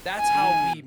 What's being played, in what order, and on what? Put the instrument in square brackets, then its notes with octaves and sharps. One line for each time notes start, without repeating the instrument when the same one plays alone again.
[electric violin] G#5